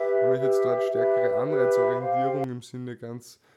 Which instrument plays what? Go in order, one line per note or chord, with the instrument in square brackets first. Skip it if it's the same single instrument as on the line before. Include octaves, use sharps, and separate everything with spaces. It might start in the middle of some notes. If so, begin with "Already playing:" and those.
Already playing: [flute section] G4 B4 E5
G4 B4 E5
G4 B4 E5
G4 B4 E5
G4 C5 F5